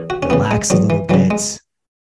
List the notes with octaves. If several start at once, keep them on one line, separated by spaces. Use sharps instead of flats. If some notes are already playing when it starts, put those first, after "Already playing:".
Already playing: E2
F#4
C#4
C#3 E3 B3
G#3
E2 F#3
E3
C#3 E3 F#3
G#3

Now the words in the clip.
relax a little bit.